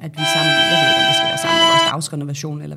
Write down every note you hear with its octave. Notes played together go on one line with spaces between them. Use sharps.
E4 G5
E4 B5